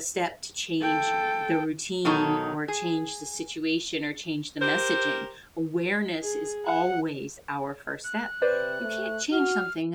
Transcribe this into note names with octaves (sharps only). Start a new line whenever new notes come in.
A4 G5
B2 D#3 F#3 D#4 A4
G#4
G4 A#4 C5
G#4
F#5
F#6
C3 B4 C5 D5
A3
F#4 F6